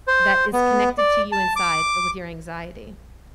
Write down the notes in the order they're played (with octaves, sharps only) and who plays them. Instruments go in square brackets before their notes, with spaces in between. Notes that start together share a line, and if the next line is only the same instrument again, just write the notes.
[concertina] C5
B3
D5
A5
D6